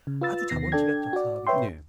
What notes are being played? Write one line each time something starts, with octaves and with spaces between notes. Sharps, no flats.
C#3
F4 B4 E6 A6
D#2 D#3 B3 A#6 C7
D4 A4 D5 G5 G#6
F#4 D5
B4 C#5 E5 G5 C6